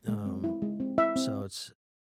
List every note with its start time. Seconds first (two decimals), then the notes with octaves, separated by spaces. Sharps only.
0.08 G#3
0.26 C4
0.44 E4
0.62 G#3
0.80 C4
0.98 E4 E5
1.16 C4